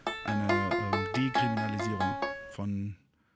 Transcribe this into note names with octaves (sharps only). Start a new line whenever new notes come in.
A4
C#4
F4
F4
A4
A4
C#4
C#4
F4
C#4
C#5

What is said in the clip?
eine ähm, Dekriminalisierung von